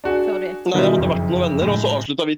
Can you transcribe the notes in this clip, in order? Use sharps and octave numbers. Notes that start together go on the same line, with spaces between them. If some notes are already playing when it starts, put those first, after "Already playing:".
D4 F#4 G#4
B2 D#3 F#3 G3 E4 F4
F#1 F2
A2 G#3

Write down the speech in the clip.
før du gikk til Nei, jeg hadde vært med noen venner, og så avslutta vi